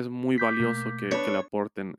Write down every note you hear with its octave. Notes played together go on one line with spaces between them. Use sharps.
D6 G6 B6
B2 A3 A#3
B3 D4 B4 C#5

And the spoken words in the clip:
es muy valioso que, que, le aporten